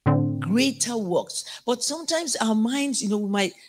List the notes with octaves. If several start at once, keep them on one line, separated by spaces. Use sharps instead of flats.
A2 D3 C4